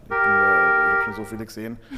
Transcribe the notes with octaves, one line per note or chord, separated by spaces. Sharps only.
G4 A#4